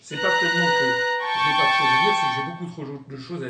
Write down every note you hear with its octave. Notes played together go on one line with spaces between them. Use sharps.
B4 A#5 F#6
G5 A5 C#6